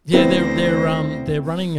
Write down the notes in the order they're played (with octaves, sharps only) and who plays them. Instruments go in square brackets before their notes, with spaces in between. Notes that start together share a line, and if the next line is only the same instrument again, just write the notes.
[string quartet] D2 C5 A#6 [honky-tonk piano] B3 C4 E4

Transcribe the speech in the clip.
Yeah, they're they're um they're running.